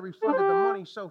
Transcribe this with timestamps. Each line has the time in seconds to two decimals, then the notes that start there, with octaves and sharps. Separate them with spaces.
0.22 A4
0.27 D4
0.32 C5
0.38 G4